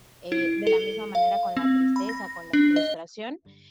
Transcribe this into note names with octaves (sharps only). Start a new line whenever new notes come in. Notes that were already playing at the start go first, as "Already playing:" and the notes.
E4
A4
F5
C4
B5
A#6
D4
D#5